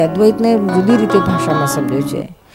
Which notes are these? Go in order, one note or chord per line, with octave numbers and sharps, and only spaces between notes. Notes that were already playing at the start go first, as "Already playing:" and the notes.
Already playing: G#2
F#3 C#4
G#2
F#3 C#4
B1 B3
B2 F#3 B3 E4 G#4
B1 C#4
B2 F#3 B3 C#4 E4
C#3 C#4
G#3 D4
C#3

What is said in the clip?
અદ્વૈતને જુદી રીતે ભાષામાં સમજ્યું છે.